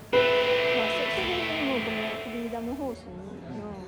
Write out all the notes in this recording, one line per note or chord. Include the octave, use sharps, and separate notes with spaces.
A3 C4 B4